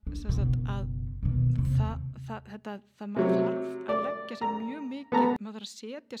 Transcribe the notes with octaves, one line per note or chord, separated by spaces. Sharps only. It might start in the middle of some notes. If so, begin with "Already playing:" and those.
D4
F#1 B2
B2 D#3
D#2 C3
C3 F#3
D5
A#5
B3 A5 A#5